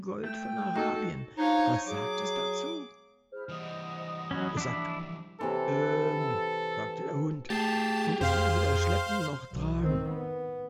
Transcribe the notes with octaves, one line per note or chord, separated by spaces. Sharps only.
A3 G5
D#4 F#4 A4
F3 D4 D#4 C#5 F5
F#3 G#4 D6
E4 G#4 C5 F6
E3 G3 D#5 F#5 D#6
F#3 C#4 B5
F3 D4 E4
C3 E3 A4
A3 G4 G#4 G5 A5
F2 C5 F5 C6
B1
D#3 C4
B3